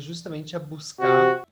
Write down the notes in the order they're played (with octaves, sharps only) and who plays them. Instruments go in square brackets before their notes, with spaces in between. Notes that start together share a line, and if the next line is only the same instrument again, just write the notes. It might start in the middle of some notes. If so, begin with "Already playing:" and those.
[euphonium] C3 [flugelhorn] F#4